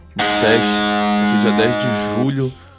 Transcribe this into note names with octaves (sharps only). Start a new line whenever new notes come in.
G#2 G#3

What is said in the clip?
de teste. Vai ser dia 10 de julho